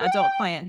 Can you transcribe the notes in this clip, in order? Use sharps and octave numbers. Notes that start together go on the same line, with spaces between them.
A#4
F#5
G5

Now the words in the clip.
adult client